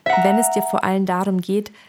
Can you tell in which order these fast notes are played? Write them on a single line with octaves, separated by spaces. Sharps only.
E5 F#5 A#5